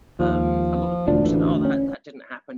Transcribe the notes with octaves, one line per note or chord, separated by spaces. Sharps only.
D#2 F3
E1 D2 D3 D4
A1 E3
C#4